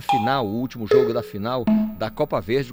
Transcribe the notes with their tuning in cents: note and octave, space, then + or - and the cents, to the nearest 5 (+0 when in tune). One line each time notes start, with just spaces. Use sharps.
G5 +45
G#4 +30
A3 -40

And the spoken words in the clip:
final, o último jogo da final da Copa Verde